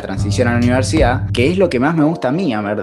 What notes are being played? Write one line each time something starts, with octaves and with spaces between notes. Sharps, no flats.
A1 G2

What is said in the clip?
transición a la universidad, que es lo que más me gusta a mí a ver